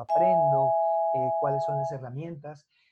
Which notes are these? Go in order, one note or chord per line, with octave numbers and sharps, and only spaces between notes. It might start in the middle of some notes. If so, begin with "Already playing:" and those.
E5 G#5